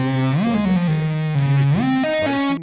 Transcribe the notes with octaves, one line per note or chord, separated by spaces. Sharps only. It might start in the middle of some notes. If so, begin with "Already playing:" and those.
Already playing: C3
A#3
G#3
F#3
F3
D#3
C#3
C4
D#4
C#4